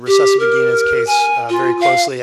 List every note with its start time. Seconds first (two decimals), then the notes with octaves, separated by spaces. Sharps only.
0.07 G4
0.40 A#4
1.07 G#5
1.50 F4
1.81 F5